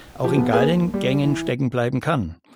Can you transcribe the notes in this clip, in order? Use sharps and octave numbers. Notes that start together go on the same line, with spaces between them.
F3 G4
B1 B3
A#3 G#4 B4 G#5
D#2
G3
E3